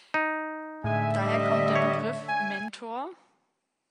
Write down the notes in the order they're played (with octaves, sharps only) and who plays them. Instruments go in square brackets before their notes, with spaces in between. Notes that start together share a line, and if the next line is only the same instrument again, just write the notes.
[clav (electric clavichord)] D#4
[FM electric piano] A2 [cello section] D3 A3 E5 [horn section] G#3 G#5
[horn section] G3 D#5
[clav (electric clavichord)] C#5
[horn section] G#5